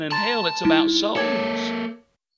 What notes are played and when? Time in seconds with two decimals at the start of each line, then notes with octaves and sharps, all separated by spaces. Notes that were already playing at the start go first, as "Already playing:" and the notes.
0.12 A5 A#5 C6 A6
0.65 G3 D#4 E4
1.16 A#3 A4 C#5 D6 G#6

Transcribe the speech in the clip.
and hell. It's about souls.